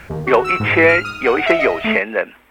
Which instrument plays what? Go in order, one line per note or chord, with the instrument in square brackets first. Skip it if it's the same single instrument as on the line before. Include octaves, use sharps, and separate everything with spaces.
[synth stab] D#2
F#4
E6
G#2
F6
D#6
F#5
E5
D#5
A3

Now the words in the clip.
有一些有一些有钱人